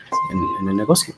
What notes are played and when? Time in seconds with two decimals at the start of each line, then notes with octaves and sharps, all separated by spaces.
0.12 C6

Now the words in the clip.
en, el negocio.